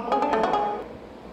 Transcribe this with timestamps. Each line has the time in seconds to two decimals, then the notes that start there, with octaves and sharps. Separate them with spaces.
0.12 G#4
0.22 D4
0.33 A3
0.43 F#4
0.53 G#4